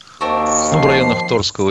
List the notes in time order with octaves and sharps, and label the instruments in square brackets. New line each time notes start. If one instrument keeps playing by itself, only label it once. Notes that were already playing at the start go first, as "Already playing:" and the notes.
[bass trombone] D#2 [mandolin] C4 D4 F#4
[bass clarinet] F3 [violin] C7